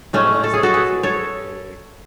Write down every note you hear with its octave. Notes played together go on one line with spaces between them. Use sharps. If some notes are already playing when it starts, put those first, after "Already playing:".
A2 G#3 A3 C#4
A4
G#4
F#4 A4
G#4 B4
A4 C#5